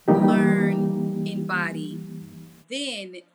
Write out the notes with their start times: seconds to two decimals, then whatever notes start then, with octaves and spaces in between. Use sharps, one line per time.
0.08 E3 G3 A#3 D#4 G4